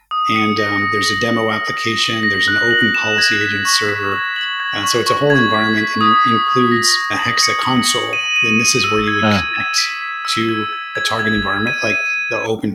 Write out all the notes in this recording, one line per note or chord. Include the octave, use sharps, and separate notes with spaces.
D#6
C#7
A#6
D#6
F#7
F#7
A#6
A#6
F#7
A#6
F#6
F#7
E7
G#6
B6
C#6
B6
G#6
F#7
G#6
C#6
C#6
G#6
B6
B6
D#6
B6
D#6
A#6
A#6
F#7
C#7
F#7
F#7
D#7
D#7
D#7
E6
G#6
G#6
E7
B6
B6
E6
G#6
G#6
G#6
G#6
G#6
D#7
D#7
D#7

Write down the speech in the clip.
and um, there's a demo application. There's an open policy agent server. Uh, so it's a whole environment and it includes a Hexa console. Then this is where you would uh. connect to a target environment like the open